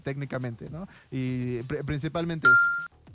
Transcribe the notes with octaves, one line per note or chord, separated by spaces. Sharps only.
F6